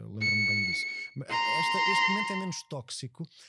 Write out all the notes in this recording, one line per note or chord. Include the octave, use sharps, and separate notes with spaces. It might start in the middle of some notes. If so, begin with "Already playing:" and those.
C#7
A#5 C6